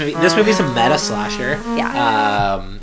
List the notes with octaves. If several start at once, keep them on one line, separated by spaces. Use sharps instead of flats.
E3
F#3
F#3
G#3
A#3
C#4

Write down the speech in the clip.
movie. This movie's a meta slasher. Yeah. Um,